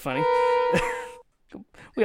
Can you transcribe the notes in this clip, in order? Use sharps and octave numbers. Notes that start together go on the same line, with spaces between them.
A#4 B4